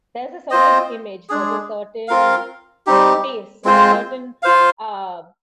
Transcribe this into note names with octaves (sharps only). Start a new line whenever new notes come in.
C4 F4 C5 D#5
G#3 D4 G#4
C4 F4 A#4 F5
G3 C4 D#4 G4
G#3 C4 F4 C5
F4 C5 F5